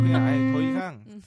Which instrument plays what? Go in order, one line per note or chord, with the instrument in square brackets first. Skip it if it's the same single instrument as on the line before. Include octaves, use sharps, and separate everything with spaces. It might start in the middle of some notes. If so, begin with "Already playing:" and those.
Already playing: [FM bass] A#2 [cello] C4